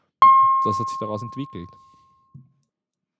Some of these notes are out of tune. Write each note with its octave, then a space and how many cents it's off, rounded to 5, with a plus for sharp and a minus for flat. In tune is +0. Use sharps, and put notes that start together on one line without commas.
C6 +35